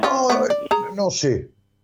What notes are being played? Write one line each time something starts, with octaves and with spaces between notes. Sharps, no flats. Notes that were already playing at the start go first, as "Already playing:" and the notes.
C#4 F4
A3 B3
D5
G#4 A#5